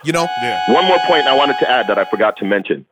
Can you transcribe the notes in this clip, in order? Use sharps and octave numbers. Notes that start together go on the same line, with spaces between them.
F#5 G#5